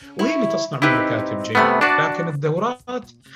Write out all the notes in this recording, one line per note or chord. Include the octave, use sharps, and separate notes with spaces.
E4 C#5
C4 D#4 E4 G4 B4
C3 A3 B3 B5 F6
D4 F#4 D5 A5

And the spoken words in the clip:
وهي اللي تصنع منه كاتب جيد، لكن الدورات